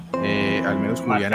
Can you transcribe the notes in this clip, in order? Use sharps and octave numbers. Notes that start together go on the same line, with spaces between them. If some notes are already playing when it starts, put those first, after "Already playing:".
F2 E3 C4 C5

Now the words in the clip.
eh, al menos Julián